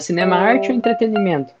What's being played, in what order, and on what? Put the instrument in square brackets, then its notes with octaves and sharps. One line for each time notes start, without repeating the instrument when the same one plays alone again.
[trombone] G3 [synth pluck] E5
[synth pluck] E5
F5
F5